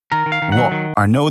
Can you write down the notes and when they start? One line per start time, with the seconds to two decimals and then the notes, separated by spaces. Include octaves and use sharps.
0.12 D#3 A#4
0.26 D#3
0.32 F5
0.42 D#3
0.52 F#3 F#5
0.72 D#3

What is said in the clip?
What Arnault